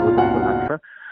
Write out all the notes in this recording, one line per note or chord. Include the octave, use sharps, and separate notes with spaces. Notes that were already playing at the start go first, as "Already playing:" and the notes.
Already playing: C#2 B2 F4 F5
F#4 F#5